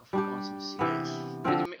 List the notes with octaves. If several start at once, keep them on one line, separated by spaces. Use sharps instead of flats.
G3 D4 G4
C3 E3 B3
D3 F3 C4 F4